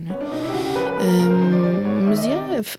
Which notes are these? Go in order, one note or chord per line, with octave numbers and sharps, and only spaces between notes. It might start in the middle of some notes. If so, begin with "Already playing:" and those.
B3 C#4
D4
B2 D#4
E4
G4
C#3 F#4
G4
F3 B4
B4
A#3 A#4
A#4
C#3 A#4
C5
D#3 C5
D5
G3 D5
D5
B3 C#5
D5
D#3 E5
D#5
C3 D5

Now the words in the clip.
não é? Hum, mas yeah, af-